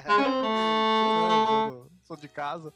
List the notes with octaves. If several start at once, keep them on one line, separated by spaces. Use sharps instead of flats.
G#3
C#4
C4
A3
A3
A3